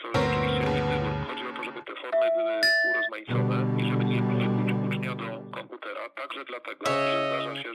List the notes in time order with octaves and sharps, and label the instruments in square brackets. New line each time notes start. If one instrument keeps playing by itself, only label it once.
[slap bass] D2 G2 A#2 [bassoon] B3 [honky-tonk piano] C4 A#4 C#5
[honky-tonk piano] D#2 C#3
[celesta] E5
[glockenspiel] A6
[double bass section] B2 D3 G3
[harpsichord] C#3 [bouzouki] C#5 [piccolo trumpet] D#5 [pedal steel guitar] E5